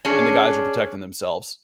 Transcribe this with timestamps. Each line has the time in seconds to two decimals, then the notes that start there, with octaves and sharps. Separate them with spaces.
0.05 C#4 D4 G#4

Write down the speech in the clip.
and the guys are protecting themselves.